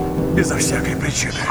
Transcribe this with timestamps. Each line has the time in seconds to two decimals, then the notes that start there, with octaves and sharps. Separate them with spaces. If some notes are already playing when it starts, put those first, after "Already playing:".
Already playing: F1 D#2 D#3 F#5
0.18 F1
0.55 D#2 D#3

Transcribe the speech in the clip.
безо всякой причины.